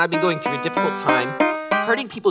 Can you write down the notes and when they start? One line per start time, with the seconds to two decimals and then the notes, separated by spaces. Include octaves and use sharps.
0.13 D#4
0.46 B3
0.77 G3
1.08 C4 D#4
1.40 D#4 F4
1.71 G#3 G4